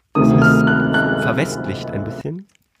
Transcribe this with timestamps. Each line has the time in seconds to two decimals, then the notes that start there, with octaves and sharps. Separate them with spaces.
0.15 D2 C3 D#3 D#6
0.42 F6
0.67 F#6
0.94 F#6